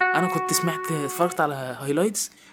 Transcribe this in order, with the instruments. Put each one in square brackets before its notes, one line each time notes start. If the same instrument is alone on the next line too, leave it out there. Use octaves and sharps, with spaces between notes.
[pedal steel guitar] F#4